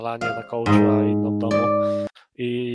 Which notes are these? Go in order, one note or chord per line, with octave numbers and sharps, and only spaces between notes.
F5
G#2
D5